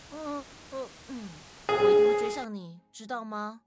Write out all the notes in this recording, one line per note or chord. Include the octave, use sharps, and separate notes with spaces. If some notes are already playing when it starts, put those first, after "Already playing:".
G#4